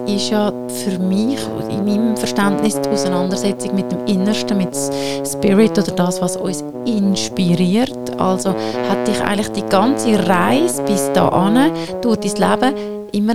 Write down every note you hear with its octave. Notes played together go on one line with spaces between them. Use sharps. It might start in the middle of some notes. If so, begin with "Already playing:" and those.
Already playing: B2
B2
A2
B2
D3
C#3
B2
B2
B2
C#3
C#3
E3
F#3
D3
B2
A2
B2
B2
A2
B2
A2
B2
C#3
E3
F#3
G#3